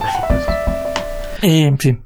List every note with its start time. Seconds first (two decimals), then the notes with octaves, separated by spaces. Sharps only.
0.01 A5
0.08 G5
0.15 F#5
0.23 E5
0.30 C4 D5
0.48 D4 E5
0.67 C4 E5
0.85 D5